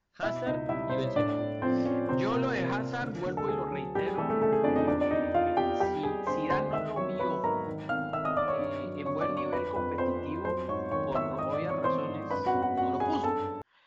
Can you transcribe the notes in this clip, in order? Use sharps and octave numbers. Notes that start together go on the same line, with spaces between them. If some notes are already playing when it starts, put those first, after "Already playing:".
B2 E4 E5
C#2 D#4 D#5
G3 E4 E5
G3 C5
C#5
A2 D4 D5
A2
F3 C4 C5
F3 C#4 C#5
C3 C4 C5
C3 A#3 A#4
C3
C3
D2
D2
A4
D2 G#4
F#3
G3 G4
G#4
E3 A3 A4
A3 A4
C#3 A3 A4
G#4
F2 D4 D5
D#4 D#5
E2 D4 D5
D5
E2 D#4 D#5
E2 F4 F5
E2 G4 G5
G3 G4 G5
G3 G#4 G#5
D3 C5 C6
D2 C5 C6
D#3 E5 E6
F#3 C#5 C#6
F#3 B4 B5
G#2 A#4 A#5
D#3
D#3 F5 F6
D#3 E5 E6
D#5 D#6
D#3 D5 D6
C#5 C#6
G2
F#3
D3 C#5 C#6
D5 D6
G2
C#5 C#6
F2 B4 B5
F2 B4 B5
F2 C5 C6
F2
F#3 C5 C6
G#2 C#5 C#6
D#3 C#5 C#6
D#3 E5 E6
G#2 D#5 D#6
D5 D6
E3
C#5 C#6
E3 C5 C6
G#2
F#2 B4 B5
F#4 F#5
F#2
F#4 F#5
F#2 F#4 F#5
F#2 G#4 G#5
G2 A4 A5